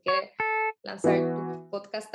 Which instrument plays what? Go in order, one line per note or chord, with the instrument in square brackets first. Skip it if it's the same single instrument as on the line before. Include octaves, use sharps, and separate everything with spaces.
[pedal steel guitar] C#5
A4
[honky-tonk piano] E3 B3 F#4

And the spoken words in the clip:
quieres lanzar tu podcast